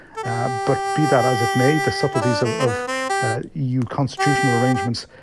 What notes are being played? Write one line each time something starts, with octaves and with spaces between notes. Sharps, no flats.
A4
G4
E4
D4
A3
C4
B3
C4
G4
G4
G4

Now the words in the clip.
Uh, but be that as it may, the subtleties of, of uh, EU constitutional arrangements